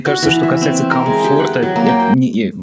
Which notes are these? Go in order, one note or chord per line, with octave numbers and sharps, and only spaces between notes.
F#4
E3
E5
C4
A#4
G#3
G4
F#5
F#3
A#3
G5